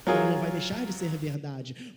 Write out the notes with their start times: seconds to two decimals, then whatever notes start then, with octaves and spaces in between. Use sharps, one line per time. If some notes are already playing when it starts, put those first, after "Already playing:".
0.07 F#3 F4 G#4 A#4